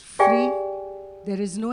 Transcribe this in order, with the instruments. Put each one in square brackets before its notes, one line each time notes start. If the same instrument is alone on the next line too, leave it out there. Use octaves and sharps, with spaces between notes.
[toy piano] G4 G#4 D5 F5 G5 G#5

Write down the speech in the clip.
free there is no